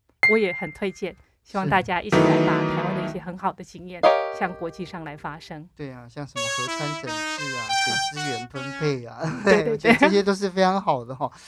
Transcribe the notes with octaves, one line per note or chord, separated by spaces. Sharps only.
C7
D#3 E3 F#3 A3 B3 D#4
G4 A#4 C#5 D#5 F5
C#5
E4
D#4
C5
G5
F#4
C#4